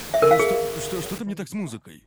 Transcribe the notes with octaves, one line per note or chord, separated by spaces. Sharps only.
E5
A#4
F5
G#4